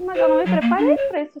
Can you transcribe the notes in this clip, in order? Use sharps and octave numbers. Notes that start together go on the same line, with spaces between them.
C5
F#3
A#3
D4
C#5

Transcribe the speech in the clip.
mas eu não me preparei para isso.